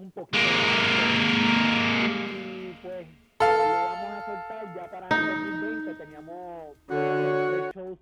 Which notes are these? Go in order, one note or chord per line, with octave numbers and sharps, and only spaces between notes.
G#3 A#3
A4 F5
D#4
D3 F#4 C#5
C#5